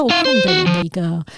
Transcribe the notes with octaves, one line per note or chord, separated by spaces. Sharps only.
E4 F5
C5
F#4
F3